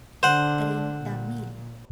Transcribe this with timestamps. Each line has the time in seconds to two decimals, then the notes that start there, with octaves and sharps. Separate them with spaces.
0.23 D3 D4 C5 F#5
1.00 A#2